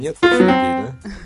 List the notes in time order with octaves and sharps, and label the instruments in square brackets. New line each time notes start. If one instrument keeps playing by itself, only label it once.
[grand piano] F4
B3
F#3
C4